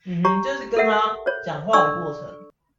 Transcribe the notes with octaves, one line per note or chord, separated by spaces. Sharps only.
G4 C#5 A#5 C#6
A4 A#4 E5 F#5
C5 C#5
D4 A4 D5 C#6 E6